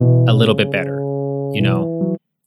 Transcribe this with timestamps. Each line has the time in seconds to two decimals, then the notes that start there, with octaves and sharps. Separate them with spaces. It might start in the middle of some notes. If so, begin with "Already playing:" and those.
Already playing: B2 E3
0.31 C#3
0.74 C#3
1.59 B2 E3
2.01 F#3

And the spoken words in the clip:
a little bit better, you know.